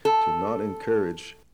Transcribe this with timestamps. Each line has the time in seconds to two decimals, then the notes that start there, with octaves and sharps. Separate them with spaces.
0.05 A4